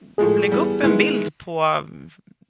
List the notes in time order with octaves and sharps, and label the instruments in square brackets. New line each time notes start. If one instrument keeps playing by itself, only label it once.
[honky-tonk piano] A2 F3 G#3 [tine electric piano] G#4
[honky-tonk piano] E3 G3 B3
D#3 G#3 B3 E4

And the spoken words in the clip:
lägg upp en bild på